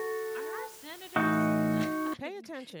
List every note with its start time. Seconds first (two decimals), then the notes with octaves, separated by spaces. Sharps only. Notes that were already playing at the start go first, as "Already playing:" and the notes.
Already playing: F#4 A4
1.16 A2 E3 D#4 F#4